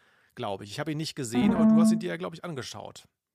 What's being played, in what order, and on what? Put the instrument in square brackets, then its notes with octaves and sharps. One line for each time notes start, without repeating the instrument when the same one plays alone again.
[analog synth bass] B3
G#3
A#3
A3